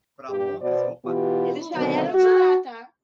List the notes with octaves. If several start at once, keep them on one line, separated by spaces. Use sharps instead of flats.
G2 G4
B2 C5 D5
B2 E3 B3 F4 G4
B2 D3 D#3 F#3 B3 C4
F#4